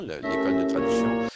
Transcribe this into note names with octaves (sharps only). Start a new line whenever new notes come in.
A3 C#4 E4 G4 A#4 E5
B1 A#2 A#3 C#5